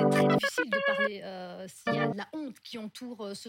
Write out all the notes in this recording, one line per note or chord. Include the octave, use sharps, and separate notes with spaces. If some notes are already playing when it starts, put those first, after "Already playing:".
Already playing: D3 G3 B3
D5
E5
C#5
B4
C#5
D3 A#3 D5